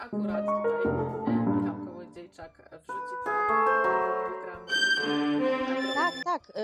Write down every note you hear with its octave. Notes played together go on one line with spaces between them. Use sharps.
G#3
D#5
C#6
A#4
F1
A4
A4
A#2
G2
B4
G#4
A3
C5
F#3
G6
D3
C4
A6